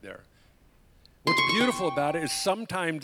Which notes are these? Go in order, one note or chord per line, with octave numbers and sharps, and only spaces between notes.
C6
C#6
C#6
G5